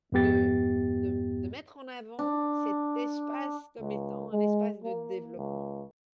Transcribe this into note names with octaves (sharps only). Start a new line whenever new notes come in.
F2 G#2 B3 G4 A6
D4
C#2
G#3
A#3
C#2